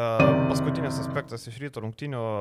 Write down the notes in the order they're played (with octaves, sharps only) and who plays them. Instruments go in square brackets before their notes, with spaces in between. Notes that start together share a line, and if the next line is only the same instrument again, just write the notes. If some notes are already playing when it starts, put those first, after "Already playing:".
[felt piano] F#1 C3 D#3 D5 D6 D#7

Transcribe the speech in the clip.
Paskutinis aspektas iš ryto rungtinių